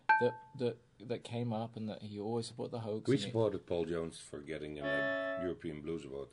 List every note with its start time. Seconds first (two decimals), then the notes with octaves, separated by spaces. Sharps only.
0.09 A5 G6
4.82 C#4 E5 A6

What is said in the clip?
that that that came up, and that he always supported the Hoax. We and he- supported Paul Jones for getting in uh, European Blues about.